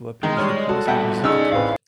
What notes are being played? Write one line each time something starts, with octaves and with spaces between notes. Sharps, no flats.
D#3 G#3
G3 C#5 F6
F#4 A4 A5
G2 B2 E5 F#5 G5
C#3 D#4 D5 G#5 E6
A1 C4 B4 F5